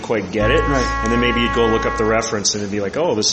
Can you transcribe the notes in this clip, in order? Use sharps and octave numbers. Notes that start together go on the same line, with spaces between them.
A1 C#4